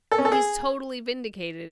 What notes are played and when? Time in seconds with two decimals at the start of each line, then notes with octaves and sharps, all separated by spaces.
0.12 A4
0.18 C#4
0.25 A4
0.32 G#4